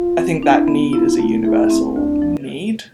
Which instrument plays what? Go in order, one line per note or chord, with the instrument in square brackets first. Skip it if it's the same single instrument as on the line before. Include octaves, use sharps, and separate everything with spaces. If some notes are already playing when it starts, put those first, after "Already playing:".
Already playing: [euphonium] F4
[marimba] C4
[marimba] D4 [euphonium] E4
[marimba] B3
[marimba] E4 [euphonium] F4
[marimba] A3
[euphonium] E4 [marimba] G#4
[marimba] C4
[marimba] D2 [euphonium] D4
[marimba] F3